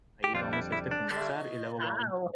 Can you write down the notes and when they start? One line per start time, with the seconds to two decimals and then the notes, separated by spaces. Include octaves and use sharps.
0.24 G4
0.33 F2 D3 G3 D4 F4
0.53 E4
0.72 E4
0.91 D4
1.11 D3 G3 D4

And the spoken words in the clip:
Ahí vamos a este comenzar y luego ah, vamos.